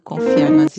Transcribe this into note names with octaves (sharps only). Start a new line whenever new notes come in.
A#3
C4
D4
D#4